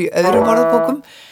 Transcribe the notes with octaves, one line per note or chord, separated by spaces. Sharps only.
F#3
G2
E3